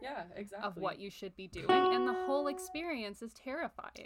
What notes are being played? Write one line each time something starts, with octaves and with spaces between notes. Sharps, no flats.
F#4